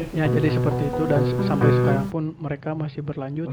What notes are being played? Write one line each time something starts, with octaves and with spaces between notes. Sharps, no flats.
B2
B2
B3
B3
B2
G3
B2
G3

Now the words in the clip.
ya jadi seperti itu dan sampai sekarang pun mereka masih berlanjut.